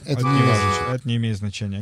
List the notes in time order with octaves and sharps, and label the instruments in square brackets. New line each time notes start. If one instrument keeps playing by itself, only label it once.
[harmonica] F#4 G#4 B4 [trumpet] D6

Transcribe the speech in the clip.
Не, это, не, не имеет значения. Это не имеет значения.